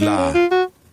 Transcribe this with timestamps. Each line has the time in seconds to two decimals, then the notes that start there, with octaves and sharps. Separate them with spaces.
0.02 D#4
0.18 C#4
0.34 F4
0.51 F#4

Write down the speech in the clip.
la,